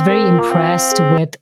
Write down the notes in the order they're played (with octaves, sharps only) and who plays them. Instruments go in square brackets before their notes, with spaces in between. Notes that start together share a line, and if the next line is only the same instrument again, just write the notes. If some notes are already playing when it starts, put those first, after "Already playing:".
Already playing: [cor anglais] C4
[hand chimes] A#4
F4
[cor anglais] A#3
[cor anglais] C4 [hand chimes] F5
[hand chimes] C5
G#4